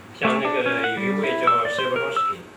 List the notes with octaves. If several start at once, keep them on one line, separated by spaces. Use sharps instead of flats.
A3
D4
C#4
F#5
G3
E4
E6
D5
C5
A#4
E6